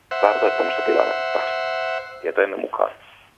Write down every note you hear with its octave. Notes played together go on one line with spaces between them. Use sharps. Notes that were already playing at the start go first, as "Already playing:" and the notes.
C5 E5 F#5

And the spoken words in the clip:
kartoittamassa tilannetta tietojemme mukaan.